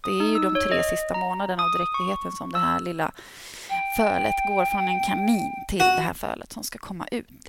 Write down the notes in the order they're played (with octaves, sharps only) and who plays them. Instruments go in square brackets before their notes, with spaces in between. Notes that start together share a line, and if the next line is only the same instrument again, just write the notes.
[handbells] D#6
D#4
E6
C#5
D#5
A#5
D#6
C#6
E6
[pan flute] G5
[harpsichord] F#4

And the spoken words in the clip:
Det är ju de tre sista månaderna av dräktigheten som det här lilla fölet går från en kamin till det här fölet som ska komma ut.